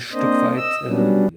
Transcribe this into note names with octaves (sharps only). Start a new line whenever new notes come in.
A#3 C4 D4 C5 D#5
D#5 E6
F#3 G3 B3 C#4 D4